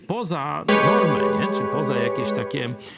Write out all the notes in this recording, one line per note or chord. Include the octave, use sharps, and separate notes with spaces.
G#3 G4 B4 C#5